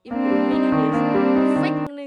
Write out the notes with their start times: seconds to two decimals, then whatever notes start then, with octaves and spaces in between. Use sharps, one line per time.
0.10 A#3 C4 D4
0.30 G3
0.51 D#4
0.72 D#3
0.93 A#3 C4 D4
1.14 G3
1.35 D#4
1.56 D#3